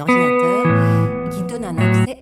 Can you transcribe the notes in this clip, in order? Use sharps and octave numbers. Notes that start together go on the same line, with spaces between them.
B3
A2 E3
A2 F#3